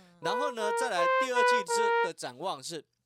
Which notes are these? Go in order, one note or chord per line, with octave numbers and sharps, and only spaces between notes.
B4
A#4
C5
B4
A#4